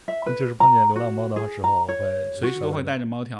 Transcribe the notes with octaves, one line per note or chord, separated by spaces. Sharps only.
E5
B4
A#5
F#4
G#4
A#5
C#5
F#4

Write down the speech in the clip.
就是碰见流浪猫的时候，我会随时都会带着猫条。